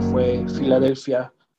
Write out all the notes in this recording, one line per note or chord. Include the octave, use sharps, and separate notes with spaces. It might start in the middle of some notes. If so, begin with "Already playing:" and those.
Already playing: F#1 F#2 D#3 F#3 A#3
G2 D#3 F#3 A3 C4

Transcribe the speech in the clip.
fue Philadelphia